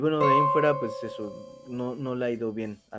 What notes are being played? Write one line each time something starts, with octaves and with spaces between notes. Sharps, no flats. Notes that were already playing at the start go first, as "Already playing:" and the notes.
C5 C#5